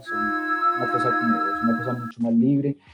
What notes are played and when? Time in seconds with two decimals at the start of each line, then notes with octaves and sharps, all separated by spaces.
0.06 D#4 F4 E6 G#6